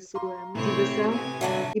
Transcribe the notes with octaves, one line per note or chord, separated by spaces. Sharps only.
F5 A#5 C6
A2 C3 E3 C4 C#5
B3 G#5
G2 D3 F#3 E5 F#5 A5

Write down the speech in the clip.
sua motivação e,